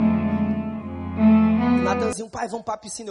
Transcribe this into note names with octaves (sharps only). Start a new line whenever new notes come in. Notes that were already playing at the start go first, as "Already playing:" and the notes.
Already playing: F2 D3 F3 G#3 A3
F2 F3 G#3
A3
B3